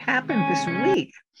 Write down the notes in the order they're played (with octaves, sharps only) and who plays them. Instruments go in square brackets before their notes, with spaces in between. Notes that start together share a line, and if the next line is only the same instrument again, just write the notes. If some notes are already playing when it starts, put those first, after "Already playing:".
Already playing: [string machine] C3 D#3 G#3
[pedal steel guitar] C#4
C#4